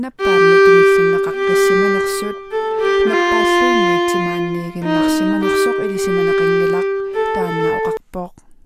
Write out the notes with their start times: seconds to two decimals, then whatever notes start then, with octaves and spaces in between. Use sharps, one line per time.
0.21 G4
1.36 G4
2.51 A4
2.81 G4
3.10 F4
4.84 D#4
5.42 G4
5.99 G4
7.14 A4
7.44 A4